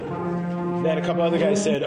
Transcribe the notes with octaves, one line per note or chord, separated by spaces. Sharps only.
F3
F3
G3
G#3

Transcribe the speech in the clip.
Then a couple other guys said,